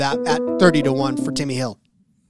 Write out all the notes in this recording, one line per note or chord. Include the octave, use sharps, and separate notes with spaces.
B3
B3
E4
B3
C5
D4
C3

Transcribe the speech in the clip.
that at thirty to one for Timmy Hill.